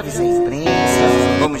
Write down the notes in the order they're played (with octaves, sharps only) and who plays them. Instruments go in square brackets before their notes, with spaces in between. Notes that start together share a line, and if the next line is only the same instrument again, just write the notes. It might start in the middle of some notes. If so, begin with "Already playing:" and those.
[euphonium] F4
[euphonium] B2 [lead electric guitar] C#4 F#4